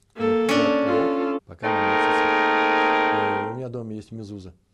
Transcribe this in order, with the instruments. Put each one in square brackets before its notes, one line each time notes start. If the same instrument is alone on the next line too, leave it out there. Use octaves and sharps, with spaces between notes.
[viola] A#3 A4
[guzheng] C#4 D4
[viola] F4 A4
[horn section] A3 A#3 C4 D#4 G#4 A#4